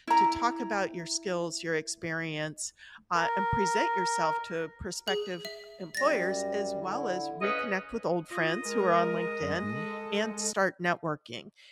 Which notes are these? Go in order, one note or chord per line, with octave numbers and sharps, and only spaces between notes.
E4 A#5
A#4
G#4
E5
F#2 G3 A6 A#6
D3 E4
C#3 C#4 G#4 B4 D#5
F4 D#5
G#3 A#4
A4